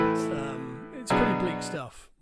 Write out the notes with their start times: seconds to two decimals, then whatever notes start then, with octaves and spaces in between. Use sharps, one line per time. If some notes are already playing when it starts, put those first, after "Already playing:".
Already playing: A2 E3 A3 E4 B4
1.10 B2 F#3 B3 D4 G#4